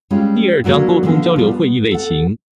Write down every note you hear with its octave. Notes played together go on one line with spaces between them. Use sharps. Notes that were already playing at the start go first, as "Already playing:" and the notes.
G3 G#3 C#4 F4
E3 F#3 G3 A#3 D4
D3 F3 A#3 B3
F3 G3
B3
A4 F#5